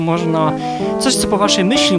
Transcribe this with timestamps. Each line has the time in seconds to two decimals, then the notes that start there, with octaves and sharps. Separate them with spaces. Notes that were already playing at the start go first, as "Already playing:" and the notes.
0.15 G#3 A#3
0.37 C4
0.48 D#3
0.58 B3
0.79 G3 A3
1.11 E3 G#3
1.43 A3 D4
1.64 B3
1.75 D4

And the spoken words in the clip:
można, coś, co po waszej myśli